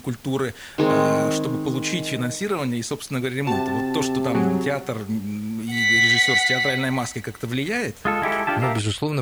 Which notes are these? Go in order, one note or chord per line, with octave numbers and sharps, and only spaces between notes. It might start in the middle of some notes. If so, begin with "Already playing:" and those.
D#3 G#3 C4
C3 F#4 G5 A5
F#3 G#4
F#5 B6
G#3 F4 A4
G#3 E4 G4 A4
D4 F4 G4 A5
G4 A#4 E5 F5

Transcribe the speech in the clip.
культуры, э, чтобы получить финансирование и, собственно говоря, ремонт? Вот то, что там театр и режиссер с театральной маской как-то влияет? Ну, безусловно,